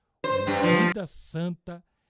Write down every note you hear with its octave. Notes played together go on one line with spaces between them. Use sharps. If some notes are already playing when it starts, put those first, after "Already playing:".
C5
G2
F3